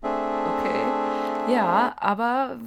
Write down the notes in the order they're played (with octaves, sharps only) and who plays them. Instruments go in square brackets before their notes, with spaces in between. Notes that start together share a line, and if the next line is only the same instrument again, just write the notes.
[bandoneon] A3 C4 D4 G#4 E5